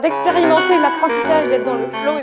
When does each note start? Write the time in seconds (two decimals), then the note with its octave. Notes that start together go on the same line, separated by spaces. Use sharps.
0.09 C#3
0.28 F#2
0.43 C3
0.57 F#4
0.71 E4
0.96 D#4
1.09 A#3
1.24 F#2
1.41 B2
1.64 C3
1.93 A3